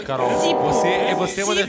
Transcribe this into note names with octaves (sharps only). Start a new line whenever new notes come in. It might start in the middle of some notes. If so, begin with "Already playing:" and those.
B2 D#3 F#3 G3 A#3 B3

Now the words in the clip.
Carol, tipo, você- você é uma das